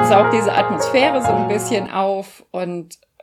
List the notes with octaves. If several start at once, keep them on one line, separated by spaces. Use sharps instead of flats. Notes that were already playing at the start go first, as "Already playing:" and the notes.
Already playing: A#2 F3 G#4
G#4
A#4
G#4 C5
A#4 C#5
F5 G#5
A#2 F#3 F5 G#5